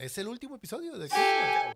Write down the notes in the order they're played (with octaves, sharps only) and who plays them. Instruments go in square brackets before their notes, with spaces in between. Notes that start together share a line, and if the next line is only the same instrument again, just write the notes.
[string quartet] G4 A4 [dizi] G#5